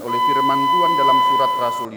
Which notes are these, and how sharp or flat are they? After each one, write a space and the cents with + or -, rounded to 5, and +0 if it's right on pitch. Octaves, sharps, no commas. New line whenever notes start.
B5 +25